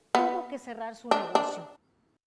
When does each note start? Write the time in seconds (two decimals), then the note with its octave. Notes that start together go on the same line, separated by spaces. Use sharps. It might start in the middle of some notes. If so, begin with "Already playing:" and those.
0.15 B3
1.11 D4
1.35 D4